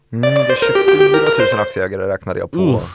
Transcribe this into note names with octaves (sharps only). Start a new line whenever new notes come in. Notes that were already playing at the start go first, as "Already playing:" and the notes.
D5
D5
C5
A#4
G4
G4
G4
A#4
A#4
C5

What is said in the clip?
Mm, det är 24 000 aktieägare räknade jag på, uh.